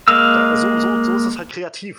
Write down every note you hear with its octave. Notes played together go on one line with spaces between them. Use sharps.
G#3 A#3 F5 E6